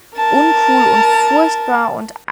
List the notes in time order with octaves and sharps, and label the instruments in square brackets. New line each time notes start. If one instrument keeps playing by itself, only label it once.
[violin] A#4 A5